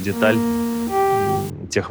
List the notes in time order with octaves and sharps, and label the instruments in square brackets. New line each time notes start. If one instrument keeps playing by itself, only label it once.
[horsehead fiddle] A#3
G4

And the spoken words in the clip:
деталь тех